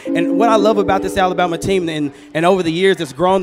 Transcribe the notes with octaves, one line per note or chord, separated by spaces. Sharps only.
C#4 E4 C5
D4 G4 G#4 B4